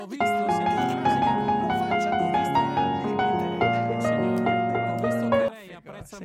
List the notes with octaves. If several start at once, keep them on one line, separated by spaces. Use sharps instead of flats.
G#3 F5
F3 G#5
G#5
C3 F#5
C#2 G#5
G#5
A#5
G#3
G#5
F3
F#5
G#3 F5
F#5
F3
G#5
C#3
A#5
F#2 G#5
G#3
F#5
F3
A#2 F5
A#3
D#5
F#3
A#2 F5
A#2 F5
A#3 D#5
C#5